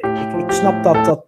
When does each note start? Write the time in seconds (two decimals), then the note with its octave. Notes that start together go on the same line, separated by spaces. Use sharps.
0.03 A2 G4
0.34 F3
0.49 G4
0.64 A2
0.94 A2 A4